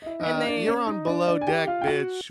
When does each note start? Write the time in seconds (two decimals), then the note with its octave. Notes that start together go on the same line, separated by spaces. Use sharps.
0.02 D#5
0.06 E4 E5
0.20 D#4 D#5
0.34 D4 D5
0.47 D4 D5
0.66 C#4 C#5
0.87 D#4 D#5
1.07 D4 D5
1.27 D4 D5
1.41 G#5
1.47 G4 G5
1.67 F4 F5
1.81 G5
1.87 F#4 F#5